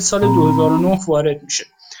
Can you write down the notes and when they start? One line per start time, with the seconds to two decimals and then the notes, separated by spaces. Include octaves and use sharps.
0.22 A#2 C4 A#5 B5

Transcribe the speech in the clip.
سال 2009 وارد میشه.